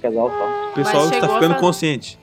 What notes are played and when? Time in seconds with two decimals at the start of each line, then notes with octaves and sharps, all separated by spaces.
0.28 G#4
0.78 G4